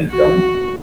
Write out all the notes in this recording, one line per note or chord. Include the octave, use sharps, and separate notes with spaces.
F#4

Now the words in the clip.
então